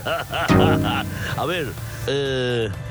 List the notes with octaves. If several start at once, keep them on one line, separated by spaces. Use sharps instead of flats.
G#1 F#2 D#3 D#5